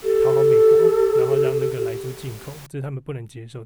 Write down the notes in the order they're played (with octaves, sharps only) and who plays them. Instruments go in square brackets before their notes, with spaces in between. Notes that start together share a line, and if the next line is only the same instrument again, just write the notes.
[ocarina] G4 [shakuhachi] A4